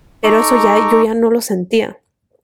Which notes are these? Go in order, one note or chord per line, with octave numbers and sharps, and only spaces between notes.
D#4 A4 A#5 C#6 D6